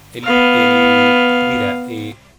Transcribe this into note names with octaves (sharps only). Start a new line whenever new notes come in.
B3 F5